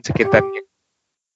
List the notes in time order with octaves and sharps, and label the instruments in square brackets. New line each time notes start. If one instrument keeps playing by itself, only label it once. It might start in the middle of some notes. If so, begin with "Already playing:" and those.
[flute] G4